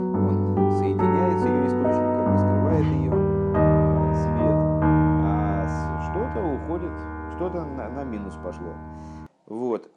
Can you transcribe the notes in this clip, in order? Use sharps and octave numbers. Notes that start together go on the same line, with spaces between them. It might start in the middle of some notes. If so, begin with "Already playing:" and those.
Already playing: F#3 B3
G2 A4
G2 G4
G4
F#3 A4
B3
D#4
G2
D#2
G3
D#2 D#5
D#4
D#2 D#5
D#2